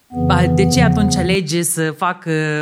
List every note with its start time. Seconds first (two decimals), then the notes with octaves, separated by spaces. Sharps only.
0.12 F2 C#3 E3 B3
0.41 B3
0.69 E2 C#3 F3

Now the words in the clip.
a, de ce atunci alege să facă,